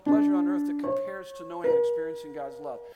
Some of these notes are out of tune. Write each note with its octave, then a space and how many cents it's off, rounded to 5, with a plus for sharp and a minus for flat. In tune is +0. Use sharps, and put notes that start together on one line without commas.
D4 -20
C#5 -30
A#4 +40